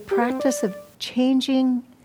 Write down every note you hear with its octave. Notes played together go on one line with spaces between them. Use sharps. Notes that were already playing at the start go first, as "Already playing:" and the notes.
G4
B4
C4
D5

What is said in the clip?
practice of changing